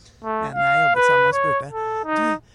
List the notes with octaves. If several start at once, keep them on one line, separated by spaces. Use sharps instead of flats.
A3
F5
B4
C#5
A4
D#4